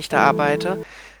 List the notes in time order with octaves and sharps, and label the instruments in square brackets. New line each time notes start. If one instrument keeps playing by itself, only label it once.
[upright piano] E3 G3 A3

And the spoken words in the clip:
ich da arbeite.